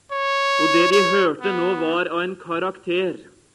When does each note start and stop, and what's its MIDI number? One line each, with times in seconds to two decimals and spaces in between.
0.11 0.88 73
0.92 1.25 73
1.41 1.93 59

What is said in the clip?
Og det de hørte nå, var av en karakter